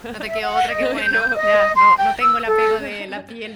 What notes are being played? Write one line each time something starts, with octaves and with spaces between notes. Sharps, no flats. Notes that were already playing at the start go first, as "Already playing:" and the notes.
E5
F#5
D#5
G6
D#5
C6
G5
E6
A4